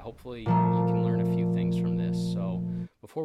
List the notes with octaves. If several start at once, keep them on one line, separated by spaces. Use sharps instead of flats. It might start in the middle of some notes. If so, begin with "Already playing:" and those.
A#2 F3 A3